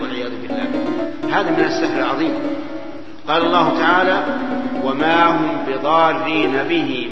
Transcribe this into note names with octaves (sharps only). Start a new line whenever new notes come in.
C4
B3 C#4
C4 D4
C#4 D#4
D#4 F4
D4 E4
D#4 F4
E4 F#4
F4 G4
E4 F#4
D#4 F4
D4 E4
C#4
D4
C#4 D#4
C4 D4
C4 D4
D4 E4
D#4 F4
D#4 F4
C4 D4
C4 D4
B3 C#4
C4
B3 C#4
C4
B3 C#4
C4
D4 E4
D#4 F4
E4 F#4
G#4
G4
F#4 G#4